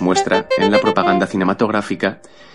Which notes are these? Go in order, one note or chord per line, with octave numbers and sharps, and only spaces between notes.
G4
A4
C5
A4
C5
A4
F4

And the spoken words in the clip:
muestra en la propaganda cinematográfica